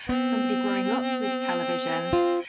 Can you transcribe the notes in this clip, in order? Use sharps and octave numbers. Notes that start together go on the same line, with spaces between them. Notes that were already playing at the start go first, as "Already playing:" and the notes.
B3 C4
F4